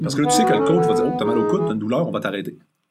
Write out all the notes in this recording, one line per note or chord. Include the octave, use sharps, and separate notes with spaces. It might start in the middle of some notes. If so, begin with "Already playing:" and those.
B3
D#4
F#4
G#4
D#4
C#4 A4
B3
D#4 G#4
E3